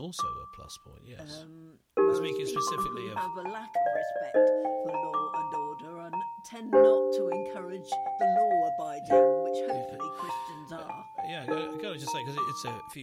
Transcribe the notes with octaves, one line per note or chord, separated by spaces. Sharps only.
D6
D#4 G4 A#4
D6
C6
D6
A#5
A5
F5
D5
D#5
D5
D#4 A4 C5 D#5
G5
A5
A#5
D6
A#5
A#5
A#5
D4 G4 C5
A5
G5
G5
F5
F5
F5
D4 G4 C5 F5
G5
D6
C6
A#5
A5
G5
D#4 A#4 A5
A#5
D6
A5